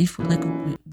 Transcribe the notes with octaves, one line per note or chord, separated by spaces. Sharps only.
B1 A#2 E3 A#3 C#4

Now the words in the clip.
il faudrait que vous,